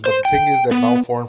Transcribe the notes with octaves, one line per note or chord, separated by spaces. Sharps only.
C5
G5
B3